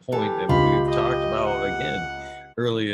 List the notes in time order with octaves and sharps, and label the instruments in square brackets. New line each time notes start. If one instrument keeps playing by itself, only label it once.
[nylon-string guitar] E3 A4 [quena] G4
[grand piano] C#2 [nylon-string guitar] F4 [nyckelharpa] B5
[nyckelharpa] D#5
F#5